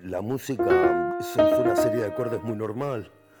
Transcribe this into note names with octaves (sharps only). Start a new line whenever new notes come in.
F4
F#4
F4
D#4
D#4
F4
D#4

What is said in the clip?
la música es, una serie de acordes muy normal.